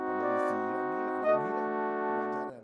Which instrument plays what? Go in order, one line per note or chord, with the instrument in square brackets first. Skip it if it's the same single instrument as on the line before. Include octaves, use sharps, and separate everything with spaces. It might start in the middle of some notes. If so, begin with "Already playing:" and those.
Already playing: [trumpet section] C4 D#4 F#4
D5
A3 D4 F#4 D#5